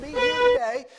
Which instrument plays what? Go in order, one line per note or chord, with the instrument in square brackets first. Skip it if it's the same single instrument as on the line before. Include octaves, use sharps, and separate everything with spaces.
[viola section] B4